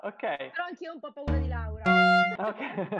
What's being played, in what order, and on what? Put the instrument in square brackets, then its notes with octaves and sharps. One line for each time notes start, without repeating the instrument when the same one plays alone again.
[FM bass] D#2
[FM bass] F#3 [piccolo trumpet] F5